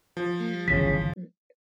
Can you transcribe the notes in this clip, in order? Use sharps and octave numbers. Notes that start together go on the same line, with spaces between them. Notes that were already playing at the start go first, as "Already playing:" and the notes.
F3
G1 C#3 E3 B6